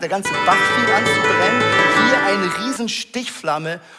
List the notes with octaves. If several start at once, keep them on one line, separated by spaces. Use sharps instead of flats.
B4
G3 A4
G3 G4
A2 A4
A2 A4
G3 A4
A2 B4
A2 A4
A2 A4
G4
G3 E4
E4
G3 D4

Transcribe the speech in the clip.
Der ganze Bach fing an zu brennen. Hier eine riesen Stichflamme.